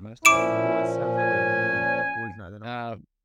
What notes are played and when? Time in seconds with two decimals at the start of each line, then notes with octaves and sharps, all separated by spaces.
0.25 A#2 F3 C#4 E4 D6 D7 E7
1.18 G#5